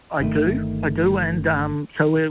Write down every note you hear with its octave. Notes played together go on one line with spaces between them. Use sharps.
G1 D#3 A3